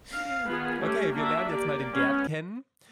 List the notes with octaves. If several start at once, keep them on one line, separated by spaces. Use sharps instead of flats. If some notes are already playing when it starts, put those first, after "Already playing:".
F5
D#3 B3 F4 G#4
G3 A3 C#4 G4
A#3 D4 F#4 E5
A#3 G4 D5
G#3 B3 C#4